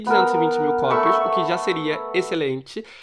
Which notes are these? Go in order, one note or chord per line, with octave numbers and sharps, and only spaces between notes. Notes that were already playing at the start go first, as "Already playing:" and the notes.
B3 A#4
A3 B5 C#6 E6